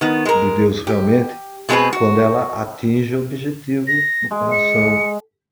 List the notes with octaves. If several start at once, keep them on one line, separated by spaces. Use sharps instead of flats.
D#3 B3
G#3 A#4
G4
B2 G#3 C4 E4 G#4 B4
F#4
A#6
G#3
C#7